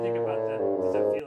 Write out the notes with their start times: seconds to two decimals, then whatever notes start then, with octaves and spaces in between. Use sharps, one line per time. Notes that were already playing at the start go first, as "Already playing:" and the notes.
Already playing: A#2
0.24 A2
0.59 G2
0.77 F#2
0.93 G#2